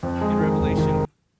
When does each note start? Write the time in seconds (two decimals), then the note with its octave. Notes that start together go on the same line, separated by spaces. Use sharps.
0.03 F2
0.21 G#3
0.40 D#3
0.59 F1
0.77 D#3